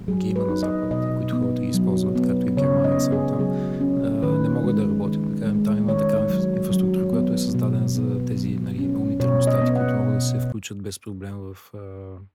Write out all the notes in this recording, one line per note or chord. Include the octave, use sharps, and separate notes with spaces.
F#3 G#4
B4
D#4
D#5
B2 D#5
B3
F#3
B3
C#3 C#5
D#5
B3
G#4
F#3 G#4
C#4
D#3 B4
G#3
D#3
G#3
D#3 C#5
F#3
F#3
B3
B2
B3
F#3
C#4
B2 C#5
D#5
B3
F#5
B2